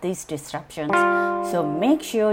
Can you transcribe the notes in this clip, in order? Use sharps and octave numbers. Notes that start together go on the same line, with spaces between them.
G3 F4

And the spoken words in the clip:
these disruptions, so make sure